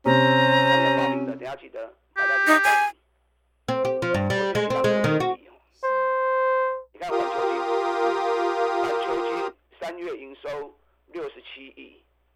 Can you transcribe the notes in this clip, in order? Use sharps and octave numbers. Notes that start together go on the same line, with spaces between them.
C3 C#4 C5 A#5
G4
D#4
G#5
C4
G4
F3
G2
G3
G#3
C4
G#3
D#3
F#4
C5
F4 G4 A#4 F5 G5 D#6